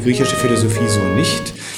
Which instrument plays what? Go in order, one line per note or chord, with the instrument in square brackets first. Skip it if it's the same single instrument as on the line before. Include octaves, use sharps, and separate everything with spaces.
[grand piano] G#3
[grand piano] F3 [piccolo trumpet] D#5
[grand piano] A#3
A#3
[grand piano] G#3 [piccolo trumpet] C#5
[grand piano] A#3
G#3
A#3